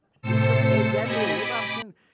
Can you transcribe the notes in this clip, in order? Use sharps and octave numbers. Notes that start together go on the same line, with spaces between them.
A2 C3 C5 A5 E6 C#7
G4 D#5 G#5 B5 D#6
B5 D6